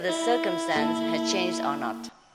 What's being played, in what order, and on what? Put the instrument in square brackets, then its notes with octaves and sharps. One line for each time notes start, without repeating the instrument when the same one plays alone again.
[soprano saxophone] E4
[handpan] A#3 A4